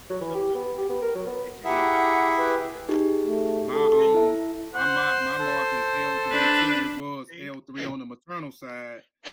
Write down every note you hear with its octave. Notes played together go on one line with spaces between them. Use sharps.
F#3
E3
G4
B3
G4
B3
A#4
F#3
B3
E4 G4 G#4 E5 F#5 A#5
G4 B4
D#4 G4 G#4
A3
A4
E4 E5
C5 F#5
A4
D4 B4